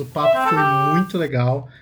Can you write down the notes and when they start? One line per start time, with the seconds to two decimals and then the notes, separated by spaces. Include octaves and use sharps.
0.23 E5
0.34 C4
0.46 A4
0.57 G4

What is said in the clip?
O papo foi muito legal.